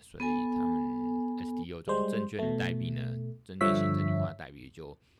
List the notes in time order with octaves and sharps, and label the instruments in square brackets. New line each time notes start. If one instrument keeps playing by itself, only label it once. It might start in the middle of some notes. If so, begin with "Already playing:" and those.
[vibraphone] B3 A4 G#5
[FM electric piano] G3 G#3 C5
B2 A3
G2 D3 F3 C#5 E5 B6